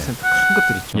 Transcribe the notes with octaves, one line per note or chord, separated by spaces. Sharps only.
F#5